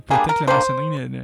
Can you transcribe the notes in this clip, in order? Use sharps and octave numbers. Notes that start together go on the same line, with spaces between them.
D3 G3 A#3 G#4
A#4
D3 G3 A#3 C5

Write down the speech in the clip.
peut-être que la maçonnerie